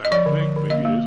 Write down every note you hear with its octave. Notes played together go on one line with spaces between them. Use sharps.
D#5
F3 D5
D3
F3
D3
A#3 D#5
A#3